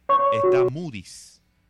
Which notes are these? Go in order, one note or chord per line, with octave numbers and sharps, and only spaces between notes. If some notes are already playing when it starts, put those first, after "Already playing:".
C#5 C#6
F#4